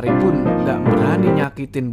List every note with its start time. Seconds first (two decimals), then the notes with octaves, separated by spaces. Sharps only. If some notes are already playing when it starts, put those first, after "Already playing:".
0.06 C3 G3 D4 F4
0.46 F3 A#3 D#4 A#4
0.86 A2 G3 A#3 D4 F4
1.25 G3 C4 G4 A#4